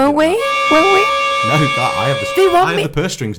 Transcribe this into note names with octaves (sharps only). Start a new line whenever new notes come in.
C#5 D6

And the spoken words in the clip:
That. we? Won't we? No, God, I have the. They want I have me- the purse strings.